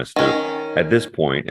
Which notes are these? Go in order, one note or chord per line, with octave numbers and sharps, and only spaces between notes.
D#3 C#4